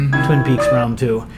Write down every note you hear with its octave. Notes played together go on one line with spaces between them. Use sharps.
D#3 E4 G#6
D5 D#6 A6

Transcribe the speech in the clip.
Twin Peaks round two,